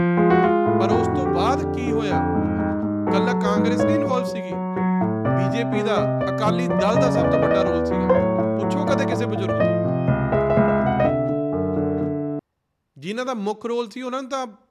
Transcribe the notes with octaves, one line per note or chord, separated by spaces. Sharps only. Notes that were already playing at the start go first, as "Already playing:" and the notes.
Already playing: F3
G#3 F4
F#4
G#3 F4
A2
F2 F#4
D3
G4
F2
D3
D3
F2
G#2
G#2
G#2
F#3 A4
F#3
B4
G#2
A2 C#5
F#3
F#3
F#3
F#3
A2
C3 D5
C3
G#3
C3 D#5
C3 D5
F3 D5
F#3 D5
D#5
D5
C#3 D#5
D5
E2 D#5
D5
D#5
E2 D5
D#5
D5
E2
F#3
C5
A2 C#5
A2
F#3
A2 D5
A2
A2
D5
F3 D#5
C3
C#2
G#3 E5
E5
C#2
E5
C3
F#5
D#5
D3 E5
D3
F#2
D3
D3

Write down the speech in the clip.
ਪਰ ਉਸ ਤੋਂ ਬਾਅਦ ਕੀ ਹੋਇਆ? ਕੱਲਾ ਕਾਂਗਰਸ ਨਹੀਂ ਇਨਵੋਲਵ ਸੀਗੀ। ਬੀਜੇਪੀ ਦਾ ਅਕਾਲੀ ਦਲ ਦਾ ਸਭ ਤੋਂ ਵੱਡਾ ਰੋਲ ਸੀਗਾ। ਪੁੱਛੋ ਕਦੇ ਕਿਸੇ ਬਜ਼ੁਰਗ ਤੋਂ। ਜਿਨ੍ਹਾਂ ਦਾ ਮੁੱਖ ਰੋਲ ਸੀ ਉਹਨਾਂ ਨੂੰ ਤਾਂ